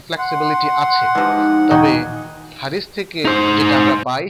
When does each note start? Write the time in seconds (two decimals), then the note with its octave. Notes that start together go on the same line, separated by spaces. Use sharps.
0.19 F#5 C6
1.15 E3 F3 G#3 D#4 G4
1.71 D#1 D#4 F#4 G5 G#5 D#6
3.25 D#4 C5